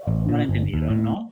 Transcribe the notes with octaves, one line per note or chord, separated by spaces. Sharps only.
A1
A#2
G1
D#2
A2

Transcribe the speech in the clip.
no lo entendieron, ¿no?